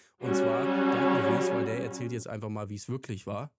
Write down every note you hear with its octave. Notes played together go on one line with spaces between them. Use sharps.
F#3 G3 C#4 F#4